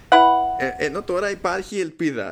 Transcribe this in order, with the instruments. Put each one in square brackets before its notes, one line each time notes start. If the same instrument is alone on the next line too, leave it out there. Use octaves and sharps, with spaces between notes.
[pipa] E4 B4 F#5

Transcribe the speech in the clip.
Ε, ενώ τώρα υπάρχει ελπίδα.